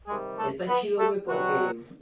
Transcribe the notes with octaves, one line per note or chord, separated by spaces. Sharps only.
C3 D#3 G3 G#3 G#4
A3 A4
B3 B4
A3 A4
B2 F#3 G3 F#4